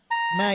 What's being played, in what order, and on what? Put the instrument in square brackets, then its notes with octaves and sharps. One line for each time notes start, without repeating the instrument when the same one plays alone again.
[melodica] A#5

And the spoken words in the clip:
ما